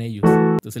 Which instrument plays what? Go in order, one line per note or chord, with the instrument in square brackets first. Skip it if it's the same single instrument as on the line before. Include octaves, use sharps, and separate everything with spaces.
[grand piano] E3 A3 F#4 A4